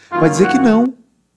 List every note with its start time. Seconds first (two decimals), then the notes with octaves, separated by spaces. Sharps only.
0.12 F#2 D#3 A#3 C#4 F4
0.44 F#4